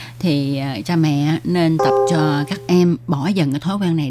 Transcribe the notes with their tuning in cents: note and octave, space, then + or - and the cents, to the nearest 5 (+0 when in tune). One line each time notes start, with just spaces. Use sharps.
G4 +35 C5 +0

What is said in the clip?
thì à, cha mẹ nên tập cho các em bỏ dần cái thói quen này